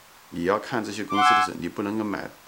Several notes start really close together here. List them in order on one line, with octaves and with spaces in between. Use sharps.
D6 C6 F#5 E6 G#5